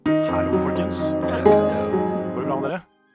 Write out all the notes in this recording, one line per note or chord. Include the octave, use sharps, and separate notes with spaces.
D#3 D#4
F2
F#3
F2
D#3
F2
D#3 G#3 G#4
G#2
F#3
G#2
D#3